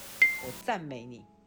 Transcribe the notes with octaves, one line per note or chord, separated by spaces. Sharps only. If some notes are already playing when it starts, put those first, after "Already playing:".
C7